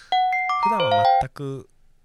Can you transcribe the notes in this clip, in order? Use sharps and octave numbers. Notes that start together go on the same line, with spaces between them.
F#5
C7
D6
A#5
C5
F5
G5